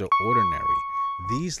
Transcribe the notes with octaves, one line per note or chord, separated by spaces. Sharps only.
C#6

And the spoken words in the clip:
are ordinary. These